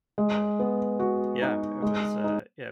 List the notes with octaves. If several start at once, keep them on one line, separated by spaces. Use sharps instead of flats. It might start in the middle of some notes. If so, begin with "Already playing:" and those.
G#3
B3
F#4
D#4
G#3
D#4